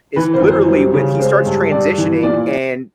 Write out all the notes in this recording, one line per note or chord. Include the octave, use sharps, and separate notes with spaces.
E3 B4
C5
F#2
C5
G3 C5
C#3
G#3 C5
G2
G2 D5
E3
A#2 D5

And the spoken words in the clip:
is literally with he starts transitioning, and